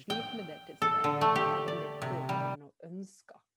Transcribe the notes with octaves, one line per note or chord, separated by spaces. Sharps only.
G5
A4
D3
A3
G4
D5
C3
G3